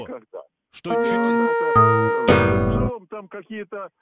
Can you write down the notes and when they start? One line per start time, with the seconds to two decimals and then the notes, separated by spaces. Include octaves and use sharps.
0.90 A#3 A#4
1.76 A2 D#6
2.29 F#1 A2 G3 B3